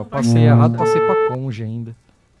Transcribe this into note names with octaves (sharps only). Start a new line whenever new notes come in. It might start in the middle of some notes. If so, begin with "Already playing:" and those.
A#2
A4